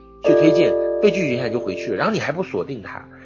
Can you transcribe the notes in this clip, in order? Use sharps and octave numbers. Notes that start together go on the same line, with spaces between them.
F4 G4 A4 D5 D#5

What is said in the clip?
去推荐被拒绝一下你就回去了，然后你还不锁定他。